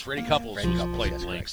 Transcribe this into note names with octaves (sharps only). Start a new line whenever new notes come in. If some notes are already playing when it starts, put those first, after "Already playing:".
A#3
B1 F3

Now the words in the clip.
Freddie Couples Fred was Couples, played that's Lynx.